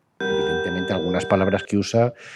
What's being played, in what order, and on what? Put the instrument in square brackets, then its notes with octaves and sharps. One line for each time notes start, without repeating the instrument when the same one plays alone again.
[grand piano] G3 [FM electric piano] A#4 F#5 [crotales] G6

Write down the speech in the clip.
Evidentemente algunas palabras que usa